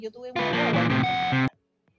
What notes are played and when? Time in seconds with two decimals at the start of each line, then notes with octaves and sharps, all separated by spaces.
0.36 F4 B4
0.53 F3 A#3
0.73 A#2 E3
0.90 A2 C3
1.04 F2 F#5
1.32 C3